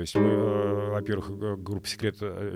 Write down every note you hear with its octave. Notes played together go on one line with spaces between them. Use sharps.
G#2 G3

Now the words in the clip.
есть мы, э, во-первых, э, группу секрет э,